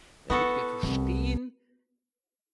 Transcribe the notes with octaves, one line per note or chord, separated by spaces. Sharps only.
B3 E4 F#4 A4
C2